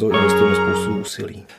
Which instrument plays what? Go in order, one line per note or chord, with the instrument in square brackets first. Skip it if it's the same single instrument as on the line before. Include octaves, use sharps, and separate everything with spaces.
[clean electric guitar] F#2 C#5 [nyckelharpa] G#4 [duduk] A#4 [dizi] A#5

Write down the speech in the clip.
toho investujeme spoustu úsilí.